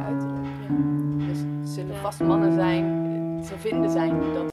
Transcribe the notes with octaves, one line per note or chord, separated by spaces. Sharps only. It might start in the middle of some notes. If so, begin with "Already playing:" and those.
Already playing: C#3
D3
E3
E3
D#3